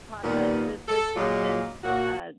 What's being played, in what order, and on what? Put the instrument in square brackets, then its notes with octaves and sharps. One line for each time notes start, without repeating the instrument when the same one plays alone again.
[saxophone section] D#2 A#2 G3 B3
A4
A#2 F#3 G#3 A#3 F4
A#2 A#3 F#4